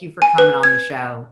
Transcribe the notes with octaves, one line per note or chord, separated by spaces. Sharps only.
G#5
B4
G#6